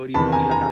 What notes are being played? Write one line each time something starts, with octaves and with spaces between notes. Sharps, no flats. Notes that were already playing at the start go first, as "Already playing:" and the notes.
E2 C3 D#3 A5 B5
G#5 A#5
G#5 A#5